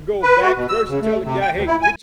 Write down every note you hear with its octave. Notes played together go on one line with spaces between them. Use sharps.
B4
F#4
B2
E6
C#3
A3
C3
G5
D2
E4
G#5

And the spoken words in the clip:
go back. First, you tell the guy, hey, get